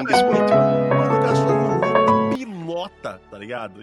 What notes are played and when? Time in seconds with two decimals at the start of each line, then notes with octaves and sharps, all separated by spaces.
0.13 B3 F#5
0.32 G#3
0.40 D#5
0.51 C#3 E5
0.71 B3
0.90 C#3 C#5
1.10 B3 A4
1.30 C#3 A4
1.49 B3 G#4
1.69 F#3 A4
1.82 C#5
1.88 A3
1.95 C#5
2.08 A2 B5